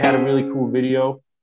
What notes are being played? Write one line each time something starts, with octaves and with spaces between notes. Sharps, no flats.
C#4 G#4 C5 E5 F#5 G5